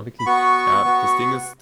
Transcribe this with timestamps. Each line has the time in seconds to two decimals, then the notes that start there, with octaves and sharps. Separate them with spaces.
0.19 B5
0.26 B3 F#4 C#6
0.85 B3 F#4